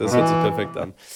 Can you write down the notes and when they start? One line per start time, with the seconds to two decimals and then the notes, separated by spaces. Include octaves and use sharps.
0.01 G2
0.10 B2
0.19 E3